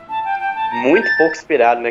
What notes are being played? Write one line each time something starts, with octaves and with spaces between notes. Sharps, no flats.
A5
G5
G5
A5
A#5
G6
A6
A6